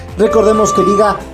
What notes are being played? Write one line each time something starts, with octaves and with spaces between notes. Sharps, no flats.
D5
D6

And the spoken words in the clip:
Recordemos que Liga